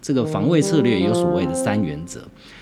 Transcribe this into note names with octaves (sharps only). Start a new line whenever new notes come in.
D#3
G3
F3
C4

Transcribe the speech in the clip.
这个防卫策略有所谓的三原则。